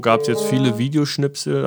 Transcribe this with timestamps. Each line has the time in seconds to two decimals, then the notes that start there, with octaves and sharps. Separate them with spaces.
0.08 D3
0.34 G#3